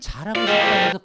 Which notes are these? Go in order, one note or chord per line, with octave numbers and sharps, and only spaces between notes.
F4 D5
G3 G#3 A#3
F2